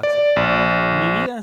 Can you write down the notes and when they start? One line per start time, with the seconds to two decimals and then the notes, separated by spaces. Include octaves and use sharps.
0.03 D5
0.36 A#1